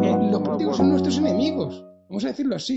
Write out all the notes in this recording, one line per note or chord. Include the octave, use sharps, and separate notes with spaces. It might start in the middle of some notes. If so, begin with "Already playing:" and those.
Already playing: G#2 F#3 B3
F#5
F#2 F#3 C#4
D#5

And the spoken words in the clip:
eh, los políticos son nuestros enemigos. Vamos a decirlo así.